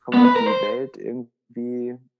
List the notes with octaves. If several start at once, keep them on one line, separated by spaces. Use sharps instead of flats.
B3
B4
A#4
C5